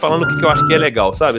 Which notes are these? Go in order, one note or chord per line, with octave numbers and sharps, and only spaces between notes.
C3 G3
D2 F6
C3 G3
D2 E6
C3 G3